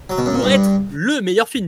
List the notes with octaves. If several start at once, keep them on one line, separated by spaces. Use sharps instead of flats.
F#3
B2
F#2
A#2
G2